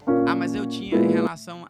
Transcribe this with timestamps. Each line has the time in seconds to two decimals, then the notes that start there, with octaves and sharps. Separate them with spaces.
0.07 A#2 A#3 C#4
0.92 A#2 G#3 B3 E4